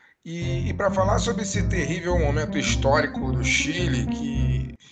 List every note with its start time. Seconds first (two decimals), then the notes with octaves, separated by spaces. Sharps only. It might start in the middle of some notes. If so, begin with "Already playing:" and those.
0.42 F1 F2 C3
0.89 G3
0.98 A#1 G#2 G#3
1.15 F3
1.26 G3
1.54 A#1 G#2 F3
1.73 E3
2.10 C2 A#2 C4
2.30 G#3
2.48 G3
2.66 C2 A#2 A#3
2.75 C4
2.84 A#3
2.94 C4
3.16 A#3
3.22 C#2 C3 C4
3.41 C4
3.60 C#4
3.79 C#2 C3 C4
3.85 C#4
3.93 C4
4.07 A#3
4.34 C2 C3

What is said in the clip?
e, e para falar sobre esse terrível momento histórico do Chile, que